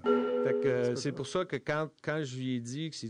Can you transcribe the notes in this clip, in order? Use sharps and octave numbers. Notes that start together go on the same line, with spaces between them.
B3 G#4 B4